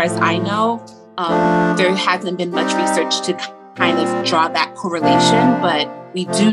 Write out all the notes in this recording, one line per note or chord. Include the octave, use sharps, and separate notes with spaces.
A2 F3 A3
F3 A3 D4
G3 C4 D#4 G4
A#2 G3 C4
C3 F3 A#3 D4
C3 F3 A3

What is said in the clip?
as I know, um, there hasn't been much research to kind of draw that correlation, but we do